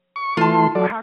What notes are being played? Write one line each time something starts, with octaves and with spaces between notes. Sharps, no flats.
C#6
E3 A3 F4 A5 C6
F#3 A4 D5